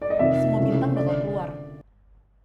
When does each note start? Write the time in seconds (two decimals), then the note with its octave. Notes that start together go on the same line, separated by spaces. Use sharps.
0.02 D5
0.10 D#5
0.19 F1 F2 C3 D#3 E5
0.58 C#2 C3 E3 A3 C#4
0.96 D3 D5